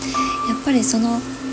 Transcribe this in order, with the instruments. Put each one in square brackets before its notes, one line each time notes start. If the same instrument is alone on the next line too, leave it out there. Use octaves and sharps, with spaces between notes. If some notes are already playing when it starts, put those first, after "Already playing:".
[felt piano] D6